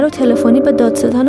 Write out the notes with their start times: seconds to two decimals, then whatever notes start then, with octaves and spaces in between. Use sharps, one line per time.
0.16 D4 D#4 G4 B4 C#5 D5